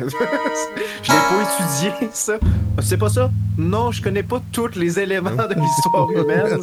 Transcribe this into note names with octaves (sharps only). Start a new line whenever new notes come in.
D#4 A#4 B5
G#3
C#4 E4 A#4 D5
E2 G#2
E5
A#5
A#5
A4